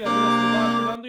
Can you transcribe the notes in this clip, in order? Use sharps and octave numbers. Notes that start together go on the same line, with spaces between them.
C3 A#3 D4 D6